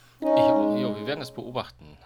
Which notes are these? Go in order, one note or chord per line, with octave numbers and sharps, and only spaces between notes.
C#4 D#4
G#3